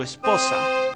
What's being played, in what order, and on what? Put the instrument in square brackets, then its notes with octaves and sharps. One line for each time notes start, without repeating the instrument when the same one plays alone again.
[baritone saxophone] C4 [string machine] C5 [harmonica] D#6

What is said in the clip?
esposa